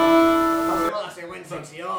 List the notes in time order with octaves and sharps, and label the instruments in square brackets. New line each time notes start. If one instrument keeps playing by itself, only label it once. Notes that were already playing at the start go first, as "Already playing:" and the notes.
Already playing: [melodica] D4 A4 D5 [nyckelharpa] E4
[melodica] D4 A4 D5